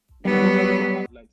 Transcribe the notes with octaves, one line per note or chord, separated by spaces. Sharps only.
F#3 G3 B3